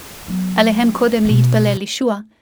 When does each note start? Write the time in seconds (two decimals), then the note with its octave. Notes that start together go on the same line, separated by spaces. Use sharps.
0.28 F#3 B3
1.25 B2 B3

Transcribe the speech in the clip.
עליהם קודם להתפלל לישוע,